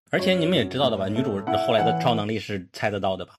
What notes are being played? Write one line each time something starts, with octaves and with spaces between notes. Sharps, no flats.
F#2 C#5
F#2
A2
A3
E4 F#5
E3 F#5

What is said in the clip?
而且你们也知道的吧，女主后来的超能力是猜得到的吧？